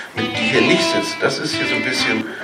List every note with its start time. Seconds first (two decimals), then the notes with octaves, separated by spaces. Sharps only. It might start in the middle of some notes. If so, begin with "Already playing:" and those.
0.18 B3
0.35 D4
0.42 C4
0.55 F4
0.66 E4
1.54 E4
1.64 D4
2.00 C4